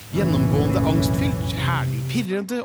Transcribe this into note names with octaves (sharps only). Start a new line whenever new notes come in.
F#1 B1 F2 A2 E3 C#4
C3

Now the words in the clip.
gjennomgående angstfylt, herlig pirrende